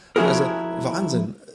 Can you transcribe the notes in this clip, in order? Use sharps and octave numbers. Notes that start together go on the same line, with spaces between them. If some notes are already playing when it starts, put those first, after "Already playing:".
F3 C#4 E4 F#4 G#4 A#4